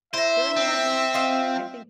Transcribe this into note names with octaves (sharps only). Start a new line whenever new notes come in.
E4 C5 E5 A#5
C4
F4 D#5 F5